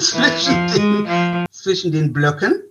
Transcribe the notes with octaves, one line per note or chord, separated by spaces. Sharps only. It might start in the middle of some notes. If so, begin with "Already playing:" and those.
E3
F3
G#3
F3